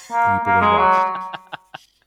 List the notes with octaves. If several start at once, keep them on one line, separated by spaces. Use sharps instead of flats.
A#3
A#3
G#3
F#3